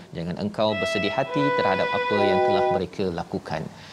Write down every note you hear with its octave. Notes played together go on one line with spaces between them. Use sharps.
E5
B4
F#4 D#5 G5